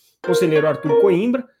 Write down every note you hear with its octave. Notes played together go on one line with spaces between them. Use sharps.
F4 A#4 C5
C#5
C#4 F4 A#4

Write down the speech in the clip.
Conselheiro Arthur Coimbra,